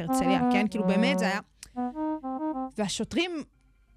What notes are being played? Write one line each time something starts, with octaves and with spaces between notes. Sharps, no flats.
C4
C4
B3
F#3
B3
D#4
C4
D#4
C4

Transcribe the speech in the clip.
הרצליה, כן? כאילו, באמת זה היה... והשוטרים